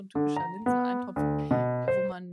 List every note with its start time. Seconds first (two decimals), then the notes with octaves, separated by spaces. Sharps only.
0.15 D3
0.36 A#5
0.66 B3
1.16 D2
1.51 B2
1.88 C5